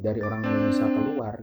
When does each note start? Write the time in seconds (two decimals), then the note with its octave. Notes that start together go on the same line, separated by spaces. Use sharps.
0.21 D6 A6
0.44 C4 D4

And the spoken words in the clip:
dari orang Indonesia keluar